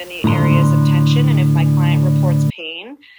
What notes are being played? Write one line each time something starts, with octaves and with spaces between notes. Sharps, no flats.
A2 D3 A#5 C6